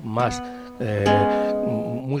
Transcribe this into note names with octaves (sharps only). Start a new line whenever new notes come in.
B3
G#3 B3 C#4 G#4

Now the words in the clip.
más eh, muy